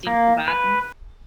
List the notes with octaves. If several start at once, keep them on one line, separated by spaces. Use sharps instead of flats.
A#3
B4